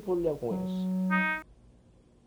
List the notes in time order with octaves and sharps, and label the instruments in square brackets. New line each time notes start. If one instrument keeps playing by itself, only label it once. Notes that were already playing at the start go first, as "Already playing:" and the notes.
[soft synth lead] F#3
[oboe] D#4